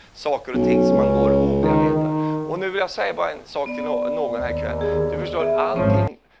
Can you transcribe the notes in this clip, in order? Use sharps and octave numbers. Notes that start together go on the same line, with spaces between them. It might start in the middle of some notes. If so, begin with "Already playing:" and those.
B1 C#4
C#2
D#3
D#3
B3 D5
D#2
G#4
B3 G#4 E5
G#1 F3 C4 C#4 C5 C#5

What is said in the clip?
Saker och ting som man går och obearbetar. Och nu vill jag säga bara en sak till någon här kväll. Du förstår, allting,